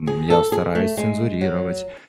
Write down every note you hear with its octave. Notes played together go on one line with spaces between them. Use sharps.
G#4
A4
G#4
A3
G#3
F#3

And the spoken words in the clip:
я стараюсь цензурировать,